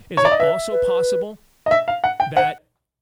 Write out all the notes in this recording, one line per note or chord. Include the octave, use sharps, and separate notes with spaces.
C#5
D5
D#5
B4 E5
B4
D#5
E5
F5
F#5
G5
C5 F#5